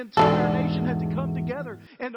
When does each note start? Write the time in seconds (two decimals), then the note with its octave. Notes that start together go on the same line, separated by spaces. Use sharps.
0.17 E2 G#2 B2 D3 G#3 A4